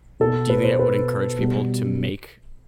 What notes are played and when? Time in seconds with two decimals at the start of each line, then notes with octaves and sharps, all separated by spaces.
0.20 B2 B3 A4
0.50 B4
0.64 C5
0.79 B4
1.39 B2 G3 B3